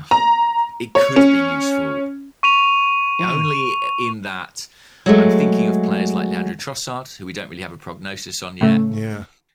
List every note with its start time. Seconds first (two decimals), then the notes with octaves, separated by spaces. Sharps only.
0.11 A#5
0.95 C#5
1.16 C#4
2.43 C#6 D#7 F7
5.06 F#3 G#3 A3
8.61 A2 C#3 A3